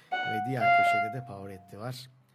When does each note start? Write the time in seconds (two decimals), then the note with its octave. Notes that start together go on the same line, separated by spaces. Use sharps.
0.12 F#5
0.62 F5